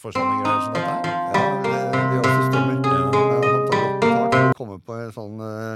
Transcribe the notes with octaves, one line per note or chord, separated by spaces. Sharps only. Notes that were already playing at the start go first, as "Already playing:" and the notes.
C4
D#4
F3
F3
G3
A#3
C3
C3
C#4
G#4
G#3
D#5
G3
A#3
C3